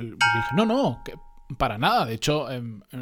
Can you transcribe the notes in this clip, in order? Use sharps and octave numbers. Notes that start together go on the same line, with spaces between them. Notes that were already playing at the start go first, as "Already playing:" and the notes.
G#5 A#5 F6 G6 C#7 F#7